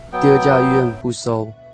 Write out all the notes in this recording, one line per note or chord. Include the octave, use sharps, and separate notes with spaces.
F#3 B3 G5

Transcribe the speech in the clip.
第二家医院不收，